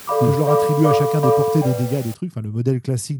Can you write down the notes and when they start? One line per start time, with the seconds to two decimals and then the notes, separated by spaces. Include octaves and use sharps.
0.07 A4 D5 F5 B5 D6
0.46 A4 D5 F5 B5 D6
0.84 A4 D5 F5 B5 D6
1.23 A4 D5 F5 B5 D6
1.62 B4 D5 G5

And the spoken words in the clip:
que hmm. je leur attribue à chacun des portées, des dégâts, des trucs, enfin le modèle classique